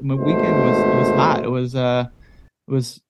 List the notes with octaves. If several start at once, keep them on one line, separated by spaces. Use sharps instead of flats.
G#1 B2 A3 C5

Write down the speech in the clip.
my weekend was it was hot. It was uh, was